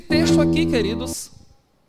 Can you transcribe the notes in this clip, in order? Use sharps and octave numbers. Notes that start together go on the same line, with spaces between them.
E2
E2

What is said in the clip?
texto aqui, queridos,